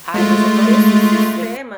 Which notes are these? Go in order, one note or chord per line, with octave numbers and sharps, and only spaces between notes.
G#3 A3 F4